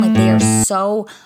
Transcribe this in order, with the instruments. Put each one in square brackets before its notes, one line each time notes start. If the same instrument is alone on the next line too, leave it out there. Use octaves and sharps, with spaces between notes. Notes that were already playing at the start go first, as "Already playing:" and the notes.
Already playing: [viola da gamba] A3
[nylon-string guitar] A2
A2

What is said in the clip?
Like they are so